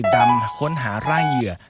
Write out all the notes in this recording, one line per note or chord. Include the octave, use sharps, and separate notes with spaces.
E5
F#5
G#5
B5
G#5
F#5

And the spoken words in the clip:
ดำค้นหาร่างเหยื่อ